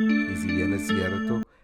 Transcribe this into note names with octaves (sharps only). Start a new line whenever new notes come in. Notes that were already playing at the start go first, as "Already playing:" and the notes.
Already playing: A3 A4
D4
D4
A3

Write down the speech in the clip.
Y si bien es cierto,